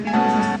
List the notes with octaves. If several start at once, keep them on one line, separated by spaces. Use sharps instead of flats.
G#5
B2 A3 C#4 F#5 A5
A5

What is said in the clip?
metas a este